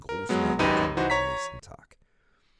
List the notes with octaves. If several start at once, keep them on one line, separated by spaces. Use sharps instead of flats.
A#4
F#3 G#3 B3
G#1 F#2 D#4 G4 B4 D#7
E3 D#4 F#4 C5
C#5 A#5 B6